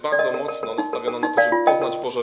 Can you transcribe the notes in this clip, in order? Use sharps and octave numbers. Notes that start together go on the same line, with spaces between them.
D5
A#4 D#5
A#4
A#4
A#4
D#4
A#4
A#4
D#4
A#4 D5 F5
F4
A#4 D#5 G5
A#4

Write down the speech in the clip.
bardzo mocno nastawione na to, żeby poznać Boże